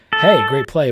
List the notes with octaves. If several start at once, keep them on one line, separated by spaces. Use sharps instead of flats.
A4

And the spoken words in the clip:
hey, great play.